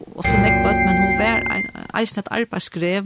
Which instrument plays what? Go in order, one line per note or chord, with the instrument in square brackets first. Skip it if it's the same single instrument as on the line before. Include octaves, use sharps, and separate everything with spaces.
[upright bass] C2 F#3 [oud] F#2 A#2 [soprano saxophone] G5 [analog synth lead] C7